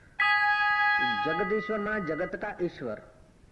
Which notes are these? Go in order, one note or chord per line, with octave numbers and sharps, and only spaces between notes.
G#5 D#6 B6